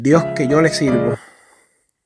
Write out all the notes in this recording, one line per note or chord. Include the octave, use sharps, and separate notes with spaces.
C#3 F3 G#3 E5
D#5
C#3 F3 G#3 D5